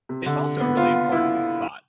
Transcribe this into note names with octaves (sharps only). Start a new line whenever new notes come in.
C3
D3
B3
F4
E4